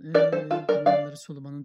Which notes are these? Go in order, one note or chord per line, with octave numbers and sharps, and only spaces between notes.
A#4 D5
A4 C5
F4 A4
A#4 D5
D5 F5